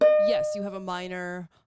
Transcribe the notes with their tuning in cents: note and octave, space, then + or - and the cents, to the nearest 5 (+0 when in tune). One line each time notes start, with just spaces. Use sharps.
D#5 -40